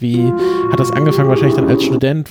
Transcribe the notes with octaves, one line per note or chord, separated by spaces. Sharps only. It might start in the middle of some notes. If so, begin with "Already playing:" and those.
F3 F4
G#3
F#4
F3
A#2
G#3
A#2
E3 G4
G#3 G#4
E4
C3 D4
C3 C#4
C3
C4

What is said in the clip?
Wie hat das angefangen, wahrscheinlich dann als Student?